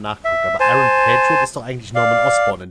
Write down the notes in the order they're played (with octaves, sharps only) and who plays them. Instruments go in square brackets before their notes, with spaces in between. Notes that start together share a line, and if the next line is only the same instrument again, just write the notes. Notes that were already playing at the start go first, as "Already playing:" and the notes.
[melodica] E5
C5 G#5 A5
D5 F5